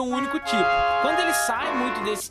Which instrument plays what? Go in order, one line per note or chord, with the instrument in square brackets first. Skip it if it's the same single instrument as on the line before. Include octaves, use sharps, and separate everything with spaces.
[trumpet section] C#4 C#5
G#4 C#5 F5 G#5 C6
G4 D#5 F5 G#5
A3 B3 D4 F4 F#4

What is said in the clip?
um único tipo. Quando ele sai muito desse